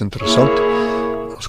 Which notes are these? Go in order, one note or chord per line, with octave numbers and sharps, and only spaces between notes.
A#3 E4 G#4 C#5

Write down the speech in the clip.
interessant. Ons